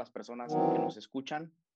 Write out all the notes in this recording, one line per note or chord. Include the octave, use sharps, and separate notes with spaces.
D#3 E3 F#3 B3 C4